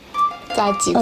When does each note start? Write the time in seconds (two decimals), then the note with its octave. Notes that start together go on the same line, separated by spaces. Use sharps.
0.14 D6
0.31 F5
0.50 F5
0.67 D6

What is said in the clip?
在几个？